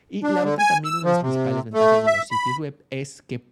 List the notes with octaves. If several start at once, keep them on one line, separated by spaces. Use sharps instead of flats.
D4
D3
G#5
E6
F3
C3
A3
E5
B5